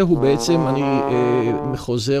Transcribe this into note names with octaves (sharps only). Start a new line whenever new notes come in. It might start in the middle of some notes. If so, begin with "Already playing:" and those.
A#2
C3
C#3
D3
D3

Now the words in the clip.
הוא בעצם, אני אה, חוזר